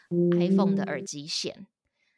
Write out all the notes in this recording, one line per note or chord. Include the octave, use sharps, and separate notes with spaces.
F3
G3